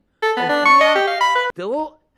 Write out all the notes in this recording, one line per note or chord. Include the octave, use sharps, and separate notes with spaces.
A4
B3
D4
C#6
D#5
G4
F5
B5
B4